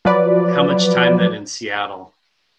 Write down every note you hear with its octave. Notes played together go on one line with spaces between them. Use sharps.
F3 F#3 B4 D5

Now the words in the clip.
how much time then in Seattle?